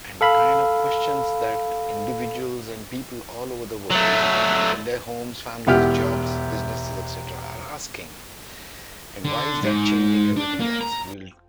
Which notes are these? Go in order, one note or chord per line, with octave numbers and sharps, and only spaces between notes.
A4 F5 B5
F#3 A3
E1 B3 E4 G4 F6
D3
G#2
D4
A#3
A#5